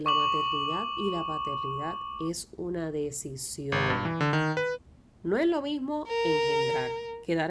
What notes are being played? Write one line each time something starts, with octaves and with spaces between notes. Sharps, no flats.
C#6 D6 F#7
G#1
G2
E3
D3
D#3
B4
A#4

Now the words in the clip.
la maternidad y la paternidad es una decisión. No es lo mismo engendrar, quedar